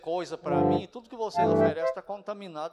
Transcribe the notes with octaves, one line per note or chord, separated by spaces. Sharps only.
G2 D3 F3
G2 E3 A3 F5 A5
E5 G5
C5 E5